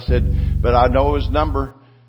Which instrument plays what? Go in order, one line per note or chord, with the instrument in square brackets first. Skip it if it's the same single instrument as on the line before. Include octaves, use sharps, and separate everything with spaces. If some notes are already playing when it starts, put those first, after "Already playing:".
[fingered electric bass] F#1 C#2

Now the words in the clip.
said, but I know his number.